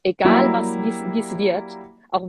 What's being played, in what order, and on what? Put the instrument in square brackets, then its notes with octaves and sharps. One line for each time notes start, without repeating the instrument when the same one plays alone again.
[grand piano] F#3 G3 A#3 E4 G4